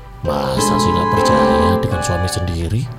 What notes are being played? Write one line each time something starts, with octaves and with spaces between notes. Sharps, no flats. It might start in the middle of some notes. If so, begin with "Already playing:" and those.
C4
F2 B2 G#3 D4 A4 G#5 B5 C6
A3 C4 D4 G4 A4
C4 F#4 D5 F#5 G#5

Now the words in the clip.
Masa sih nggak percaya dengan suami sendiri?